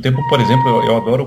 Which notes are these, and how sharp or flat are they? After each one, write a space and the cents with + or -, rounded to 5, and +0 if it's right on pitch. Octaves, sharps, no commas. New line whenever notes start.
A#5 +15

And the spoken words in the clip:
tempo, por exemplo, eu, eu, adoro